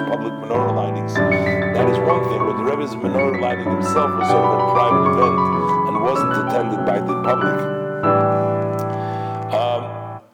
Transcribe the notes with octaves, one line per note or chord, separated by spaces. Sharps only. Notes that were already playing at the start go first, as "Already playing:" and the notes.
Already playing: D3 A3 C#4 E4 G6
A2 E3 G3 B3
F#2 D3 G3 D4 A6
C#7
B6
A6
B2 G3 B3 E4
C#6
B2 A3 E4 C#6
G2 F#3 C#4
C#7
B6
A6
G2 F#3 C#4 E4
E6
D6
F#5
B2 G3 B3 D4 G5
B5
B5
D6
F#2 C#3 F#3 D6
C#6
C#6
B5
C#3 E3 B3 B5
B5
C#6
D6
B2 A3 C#4 E6
F#6
G5
B2 F#3 A3 C#4
D6
E6
D3 G3 D4 F#6
A2 E3 G3 D4 E6